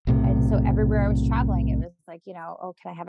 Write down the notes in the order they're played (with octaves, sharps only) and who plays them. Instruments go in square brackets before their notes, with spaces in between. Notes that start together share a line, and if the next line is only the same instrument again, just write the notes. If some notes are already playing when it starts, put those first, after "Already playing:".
[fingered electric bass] B1 A2 C3